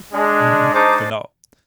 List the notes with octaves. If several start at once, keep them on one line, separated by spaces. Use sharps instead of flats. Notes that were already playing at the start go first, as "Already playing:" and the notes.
G#3 D4
D#4 C5 A5 D6